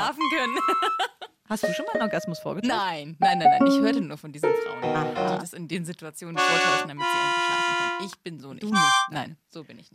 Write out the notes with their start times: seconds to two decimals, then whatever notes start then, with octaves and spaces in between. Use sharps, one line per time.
0.21 C6 C#6
0.59 E6
1.63 D#5
1.95 D#5
3.22 G5
3.45 F#5
3.60 C#4
4.43 A4 A#4
4.82 B2 D#3
5.16 D#3 F#3 F4
6.37 D4 F#4 C#5
7.00 F4 B5
8.74 G5 C6 D6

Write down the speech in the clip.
schlafen können. Hast du schon mal einen Orgasmus vorgetäuscht? Nein, nein, nein, nein. Ich hörte nur von diesen Frauen, Aha. die das in den Situationen vortäuschen, damit sie endlich schlafen können. Ich bin so nicht. Du nicht, Nein, so bin ich nicht.